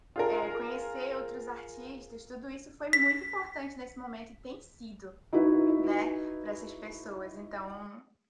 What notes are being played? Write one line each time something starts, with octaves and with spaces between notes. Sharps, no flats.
F4 G#4 A#4
B6
D#4 E4 F#4 B4